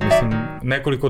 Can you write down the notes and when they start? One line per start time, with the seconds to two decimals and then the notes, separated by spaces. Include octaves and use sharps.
0.01 D#3 F#3
0.10 D5 E5
0.31 D#3 F#3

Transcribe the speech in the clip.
mislim, nekoliko,